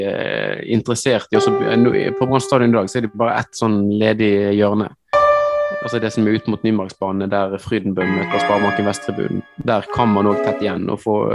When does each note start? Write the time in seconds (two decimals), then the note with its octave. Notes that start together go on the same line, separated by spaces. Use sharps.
1.35 G4
5.13 D5
8.01 F3 G#4 B5
8.31 D4 G#4 D5 F5 C#6 G#6
9.86 G#4
10.29 B3 C#4 G#4 E5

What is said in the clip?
er interessert i også På Brann stadion i dag så er det bare ett sånn ledig hjørne. Altså det som er ut mot Nymarksbanen, der Frydenbø møter Sparebanken Vesttribunen. Der kan man òg tett igjen og få,